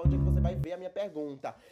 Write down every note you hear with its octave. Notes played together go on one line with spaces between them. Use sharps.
C#2